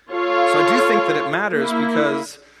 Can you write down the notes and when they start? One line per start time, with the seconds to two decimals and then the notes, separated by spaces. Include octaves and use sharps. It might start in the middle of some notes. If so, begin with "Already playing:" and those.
0.11 F4 A4 C#5 F5
1.55 A#3 E4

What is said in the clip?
So I do think that it matters because